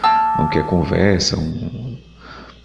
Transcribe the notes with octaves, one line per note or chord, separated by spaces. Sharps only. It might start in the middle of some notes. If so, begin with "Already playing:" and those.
A#3 A5 E6 F6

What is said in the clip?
não quer conversa. Um...